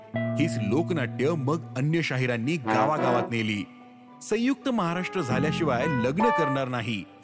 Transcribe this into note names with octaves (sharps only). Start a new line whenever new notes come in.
A#2 E5
A2
F#3 G3 B3 E4 F4
G#4
F1
B4
D5 A5